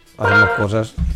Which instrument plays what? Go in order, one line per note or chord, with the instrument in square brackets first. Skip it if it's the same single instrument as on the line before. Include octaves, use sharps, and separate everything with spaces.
[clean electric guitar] A#4
C5
F5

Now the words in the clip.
hacemos cosas,